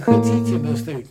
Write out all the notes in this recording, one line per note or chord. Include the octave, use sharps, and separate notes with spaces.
A2 A#3